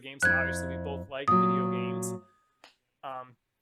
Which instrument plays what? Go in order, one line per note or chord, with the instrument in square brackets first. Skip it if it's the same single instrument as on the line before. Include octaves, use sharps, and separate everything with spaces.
[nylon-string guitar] F2 E4 [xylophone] F#6 G#6
[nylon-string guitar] A#2 F#3 [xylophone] D#6